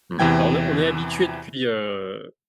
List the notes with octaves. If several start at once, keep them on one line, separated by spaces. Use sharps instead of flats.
E2 C3 E3 G5 G#6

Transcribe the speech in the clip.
Hmm. Bah, on, est habitué depuis, euh,